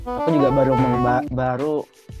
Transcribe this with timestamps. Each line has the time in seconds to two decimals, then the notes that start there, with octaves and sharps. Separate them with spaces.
0.07 B3
0.18 D4
0.29 E4
0.39 F#4
0.49 A4
0.71 A4
0.78 B2
0.92 F#4
1.07 D3